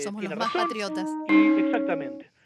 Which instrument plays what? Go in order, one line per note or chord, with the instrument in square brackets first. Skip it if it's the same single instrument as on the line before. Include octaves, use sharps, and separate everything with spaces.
[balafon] D6
[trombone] D#4
[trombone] C#4 [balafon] D#4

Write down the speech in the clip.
Somos los más patriotas. Y exactamente.